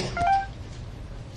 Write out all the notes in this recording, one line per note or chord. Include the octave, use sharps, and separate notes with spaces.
F5
G5